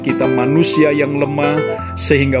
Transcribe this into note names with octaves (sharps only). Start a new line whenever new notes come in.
E4
G4
B4
A4